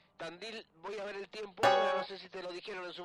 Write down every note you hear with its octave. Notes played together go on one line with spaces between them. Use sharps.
G3 F#4 G#4 C#5 F#5